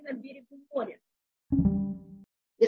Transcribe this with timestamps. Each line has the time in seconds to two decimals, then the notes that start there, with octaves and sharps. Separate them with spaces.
1.52 C#4
1.58 E3
1.65 G3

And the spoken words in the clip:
на берегу моря. И